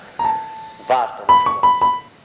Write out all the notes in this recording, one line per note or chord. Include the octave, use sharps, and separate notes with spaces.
A#5
A5
B5
C#6
B5
B5